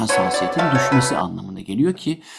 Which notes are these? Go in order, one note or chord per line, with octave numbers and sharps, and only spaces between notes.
D3 F#3 B3 C#5
D5
F#3 A3 F5
C#5
B4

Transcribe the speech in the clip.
hassasiyetin düşmesi anlamına geliyor ki